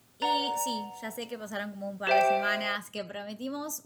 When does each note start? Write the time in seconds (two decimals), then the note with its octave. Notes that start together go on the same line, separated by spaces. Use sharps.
0.22 B4 D5 F#5 A#5
2.07 G4 C5 E5 G5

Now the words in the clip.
Y sí, ya sé que pasaron como un par de semanas que prometimos.